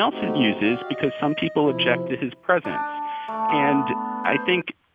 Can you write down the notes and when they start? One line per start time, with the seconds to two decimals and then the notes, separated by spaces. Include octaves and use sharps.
0.09 A3 C4 D#4 F#4 G4
0.62 F#4 G4 D5 F5
0.85 D#5
1.61 C3 F3 E4
2.64 D4
3.28 A3
3.49 B3
4.24 C5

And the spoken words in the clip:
else uses because some people object to his presence. And I think